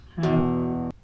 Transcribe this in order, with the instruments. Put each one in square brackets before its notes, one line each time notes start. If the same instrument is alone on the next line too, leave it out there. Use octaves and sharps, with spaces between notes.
[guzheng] E2 [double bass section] B2 [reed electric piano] F#4